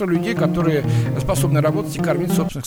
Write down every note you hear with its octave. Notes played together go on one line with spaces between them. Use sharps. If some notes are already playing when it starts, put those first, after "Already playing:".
F3
D#3
D#3
A#2
C3
C#3
D#3
F3
G3